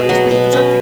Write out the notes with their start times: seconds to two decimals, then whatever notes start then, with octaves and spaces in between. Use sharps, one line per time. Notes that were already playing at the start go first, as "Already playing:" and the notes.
Already playing: B2 G#4
0.09 F#3 F#4
0.31 B2
0.53 C#4